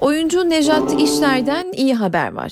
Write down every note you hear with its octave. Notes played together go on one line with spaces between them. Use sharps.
C#3
C3
F#2
D3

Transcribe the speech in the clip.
Oyuncu Nejat İşler'den iyi haber var.